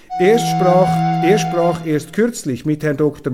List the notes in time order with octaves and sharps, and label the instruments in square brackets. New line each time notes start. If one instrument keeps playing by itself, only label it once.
[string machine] E3 F5 [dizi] F#5